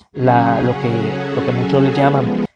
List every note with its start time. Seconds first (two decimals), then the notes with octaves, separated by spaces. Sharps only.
0.12 C#3 F#3 C#4 G#4
0.57 F#4
1.02 A4
1.91 F3 G#3 B3